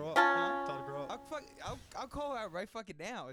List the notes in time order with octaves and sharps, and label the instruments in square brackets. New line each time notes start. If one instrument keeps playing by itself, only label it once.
[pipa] C#4 F4 A5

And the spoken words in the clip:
grow up. huh? Tell her to grow up. I'll fuck. I'll I'll call her out right fucking now.